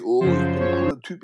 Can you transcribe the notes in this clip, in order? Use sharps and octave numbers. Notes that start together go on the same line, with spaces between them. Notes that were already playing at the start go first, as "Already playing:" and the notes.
F#2 C#3 F3 C5
C#5